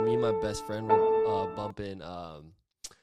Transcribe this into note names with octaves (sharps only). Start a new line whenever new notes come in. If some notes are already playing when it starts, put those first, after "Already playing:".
Already playing: A4 A5
A4 A5